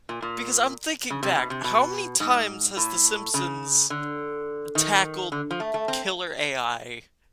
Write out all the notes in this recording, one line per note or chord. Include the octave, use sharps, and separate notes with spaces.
A#2
A#2
C#3
C3
B2
C3
B2
G#2
A2
C#3
D3
D#3
D3
F3
A3
A3
C4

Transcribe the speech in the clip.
Because I'm thinking back, how many times has The Simpsons tackled killer AI